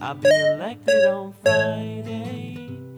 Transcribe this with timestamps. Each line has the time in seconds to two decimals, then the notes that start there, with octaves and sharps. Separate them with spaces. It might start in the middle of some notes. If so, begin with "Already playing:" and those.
0.25 C#5
0.31 D#5
0.88 C#5
1.46 C#5